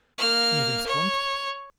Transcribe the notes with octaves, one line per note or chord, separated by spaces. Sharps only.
A#3 F6
C#5